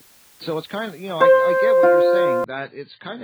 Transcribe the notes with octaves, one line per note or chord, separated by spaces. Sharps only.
C5
F4